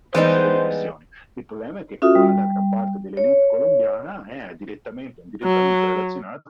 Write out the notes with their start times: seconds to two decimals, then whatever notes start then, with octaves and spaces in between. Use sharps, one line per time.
0.15 E3 G3 G#3 B3 D#4 C5
2.02 C#4 F4 F#4 A4 E5 D#6
2.15 G3
3.17 C#5
5.43 F#3